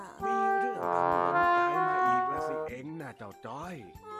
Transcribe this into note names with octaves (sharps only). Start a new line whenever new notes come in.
G4
F2
F4
F#4
D#3